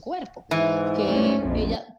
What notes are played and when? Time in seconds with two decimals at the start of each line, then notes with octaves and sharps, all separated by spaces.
0.51 G#2 E3
1.08 A3 C#4
1.44 A#1 F2